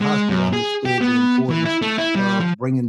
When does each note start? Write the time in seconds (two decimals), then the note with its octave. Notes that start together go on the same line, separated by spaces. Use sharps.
0.01 G#3
0.29 F#2
0.53 G#4
0.85 G4
1.01 B3
1.50 E3
1.65 E4
1.82 A3
1.98 E4
2.15 G3
2.40 F3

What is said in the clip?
Hospital understood the importance of bringing